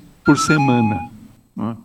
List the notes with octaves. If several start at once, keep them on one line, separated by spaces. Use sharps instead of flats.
F6
E6
F6
G#5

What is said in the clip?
por semana, né?